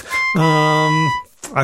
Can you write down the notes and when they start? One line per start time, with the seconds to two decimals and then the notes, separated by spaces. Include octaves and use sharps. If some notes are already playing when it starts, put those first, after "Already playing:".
0.12 C6
0.41 B5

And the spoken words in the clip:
Um, I